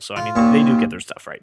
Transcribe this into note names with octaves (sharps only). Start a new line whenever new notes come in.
F4
D#2 A#2 C#6